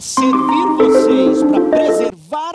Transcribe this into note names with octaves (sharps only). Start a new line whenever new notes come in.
C4 C6
D#4 G4 D6
C4 A#5
D#4 G4
C4 A4
D#4 G4 C5
C4
D#4 G4
D4
F4 A4
D4 D#5
F4 A4